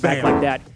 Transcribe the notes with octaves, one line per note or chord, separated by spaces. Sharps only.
F#1 E2 C#3 E3 A3